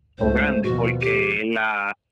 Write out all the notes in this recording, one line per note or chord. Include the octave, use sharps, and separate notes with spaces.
C#2 G#2 A3 C5
D#2 B2 F3 F#4
G4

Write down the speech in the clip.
o, grande porque la